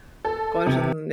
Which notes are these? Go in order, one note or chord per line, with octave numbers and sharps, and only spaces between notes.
A4
C3